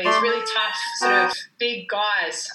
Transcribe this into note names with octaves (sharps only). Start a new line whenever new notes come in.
A3 D5 C6
A4
A#5
B3 F#4 G5 A#5